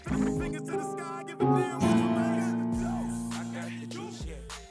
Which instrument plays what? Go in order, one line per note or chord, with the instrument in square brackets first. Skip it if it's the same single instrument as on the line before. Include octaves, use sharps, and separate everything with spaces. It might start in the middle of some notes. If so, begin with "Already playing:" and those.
[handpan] D#3 G#3 C4
G4
C#3 C4 F#4 G#4
[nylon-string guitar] A#2 F3 A3 E4 F4